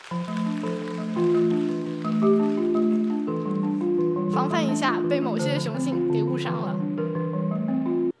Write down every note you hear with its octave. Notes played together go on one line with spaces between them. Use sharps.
F3
A3
D4
F3 A4
F3
A3
E3 F4
A3
D4
E3
E3
A3
A3 G4
D4
F4
A3
A3
D4
E3 A4
G3
D4
F4
E3
G3
E3 A4
A3
D4
F4
E3
A3
D3 C5
F3
C4
F4
D3
F3
E3
G3
D4
E3 A#4
E3
G3
A3
C4
F4